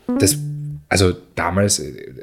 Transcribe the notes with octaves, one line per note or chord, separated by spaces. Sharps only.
B3
C#4
D4
D3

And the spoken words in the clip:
das, also damals, äh,